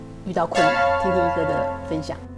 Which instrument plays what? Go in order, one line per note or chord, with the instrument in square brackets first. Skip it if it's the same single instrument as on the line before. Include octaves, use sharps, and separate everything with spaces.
[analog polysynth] C#5 F5 A5 B5 F6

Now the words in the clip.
遇到困难。听听一哥的分享。